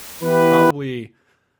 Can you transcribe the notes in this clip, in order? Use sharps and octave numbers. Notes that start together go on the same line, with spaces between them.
E3 B3 E4 G4 B4